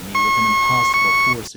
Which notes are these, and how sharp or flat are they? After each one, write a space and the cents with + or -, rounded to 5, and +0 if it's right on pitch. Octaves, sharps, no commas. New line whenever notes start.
C#6 -35
C#6 -5